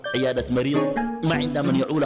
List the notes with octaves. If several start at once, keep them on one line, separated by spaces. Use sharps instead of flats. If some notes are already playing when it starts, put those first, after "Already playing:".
D5 G6
C#2
D#3 C4 D4 D#4 G#4 C#5
A3 A#3 G#5
G1 D3 B3
F3 G3